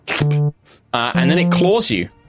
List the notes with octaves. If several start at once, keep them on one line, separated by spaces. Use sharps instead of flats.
D3
F3